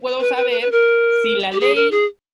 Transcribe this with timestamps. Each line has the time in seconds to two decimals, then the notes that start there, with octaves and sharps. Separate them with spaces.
0.20 B4
0.36 B4
0.51 B4
0.61 B4
0.72 A#4
1.52 G4
1.60 G#4
1.76 A#4
1.91 G#4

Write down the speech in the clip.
puedo saber si la ley